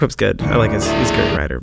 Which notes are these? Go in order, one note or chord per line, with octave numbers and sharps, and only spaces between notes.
A1 D2 C#7
G#4 E5